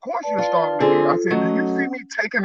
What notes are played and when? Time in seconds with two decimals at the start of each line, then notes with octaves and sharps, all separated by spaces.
0.23 B4 D5 A5
0.38 F4
0.80 D3 C4 F4 G#4 A4
1.30 F#3 A3 C#4 D#5 F#5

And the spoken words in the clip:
course you're stronger than me. I said, do you see me taking